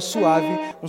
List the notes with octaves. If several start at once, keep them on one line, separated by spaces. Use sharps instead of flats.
D#4